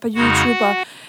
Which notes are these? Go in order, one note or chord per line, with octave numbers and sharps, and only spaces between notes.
F2 C#3 G#3 D#4 F#4 F#5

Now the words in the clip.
på YouTube, og